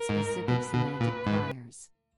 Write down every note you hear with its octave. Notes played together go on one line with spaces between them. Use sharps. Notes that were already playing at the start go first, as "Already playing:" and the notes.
Already playing: A#4
G#2
B2 B4
B2
A#2
G#2